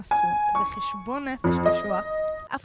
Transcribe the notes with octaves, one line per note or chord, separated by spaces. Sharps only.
G#5
C#6
F2
D#5